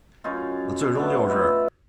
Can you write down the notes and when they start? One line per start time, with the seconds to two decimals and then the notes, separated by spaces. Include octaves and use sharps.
0.24 F#2 C#4 D#4 F4
0.95 A3 B3 D4
1.30 D#4 F4 B4 E5